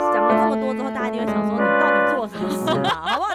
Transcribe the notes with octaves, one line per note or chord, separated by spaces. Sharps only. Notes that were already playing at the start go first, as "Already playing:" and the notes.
Already playing: D4 F4 A4 D5
A3
A3
A3
G#3
C#4 F4 B4 D5
G#3
F#3
B2
C#3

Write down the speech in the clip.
讲了这么多之后，大家一定会想说你到底做了什么事啦， 好不好？